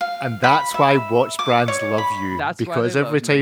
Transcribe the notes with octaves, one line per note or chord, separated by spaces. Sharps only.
F5
B5
E5
D6
C#5
B5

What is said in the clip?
And that's why watch brands love you. That's because every love me.